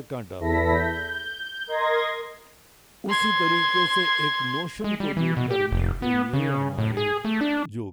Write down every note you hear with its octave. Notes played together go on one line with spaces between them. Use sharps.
E2 E4 A4 A#6 B6
G6
A#4 D#5 C6 G#6 A#6
C6 G#6
G#3
G3
E3
B2
G4
F1
B3
C#3
A2
G#4
A3
D4